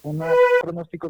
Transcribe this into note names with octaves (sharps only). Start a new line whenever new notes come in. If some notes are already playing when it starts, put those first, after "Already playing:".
B4